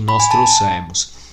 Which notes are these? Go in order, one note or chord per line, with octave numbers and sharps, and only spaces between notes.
B5
G#5
A5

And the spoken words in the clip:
nós trouxemos.